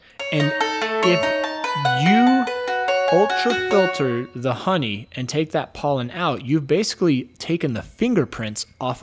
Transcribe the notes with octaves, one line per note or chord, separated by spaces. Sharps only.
C#5
D#4
A4
A3
C#5
D#4
A5
B4
F#5
F#4
A5
B4
F#4
C#5
G#5
F#4
F#4
C#5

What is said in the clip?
and if you ultra filter the honey and take that pollen out, you've basically taken the fingerprints off